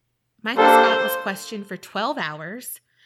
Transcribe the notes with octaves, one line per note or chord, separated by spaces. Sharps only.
G3 A#3 D4 A4 C5